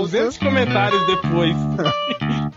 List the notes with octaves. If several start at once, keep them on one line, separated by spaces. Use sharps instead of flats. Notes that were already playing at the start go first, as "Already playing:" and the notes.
G2
B2 B3
C#5
D2
D5
D2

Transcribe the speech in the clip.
200 comentários depois. e